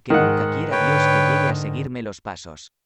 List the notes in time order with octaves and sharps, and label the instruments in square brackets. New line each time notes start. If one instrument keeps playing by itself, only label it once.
[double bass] G#2 G#3 [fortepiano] D#3 F#5
[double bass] G#2 D3 [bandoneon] B4 C#5 G5